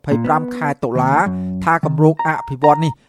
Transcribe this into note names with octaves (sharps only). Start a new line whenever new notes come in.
A#2
B3
D#2
F#2
D#3
A#5
A#5